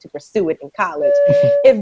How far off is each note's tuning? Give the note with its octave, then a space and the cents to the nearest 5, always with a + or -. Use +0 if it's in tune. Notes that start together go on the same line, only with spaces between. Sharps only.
D5 -45